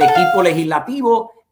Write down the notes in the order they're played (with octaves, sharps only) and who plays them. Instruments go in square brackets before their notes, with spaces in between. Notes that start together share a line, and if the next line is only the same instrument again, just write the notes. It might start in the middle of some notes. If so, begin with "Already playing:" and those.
[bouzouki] F#5
A4
F5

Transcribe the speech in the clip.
equipo legislativo,